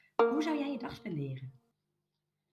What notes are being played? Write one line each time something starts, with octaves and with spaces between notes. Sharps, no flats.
A#3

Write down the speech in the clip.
Hoe zou jij je dag spenderen?